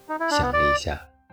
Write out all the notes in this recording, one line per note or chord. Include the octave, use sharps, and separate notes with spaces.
D#4
E4
D4
B3
D5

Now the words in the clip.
想了一下，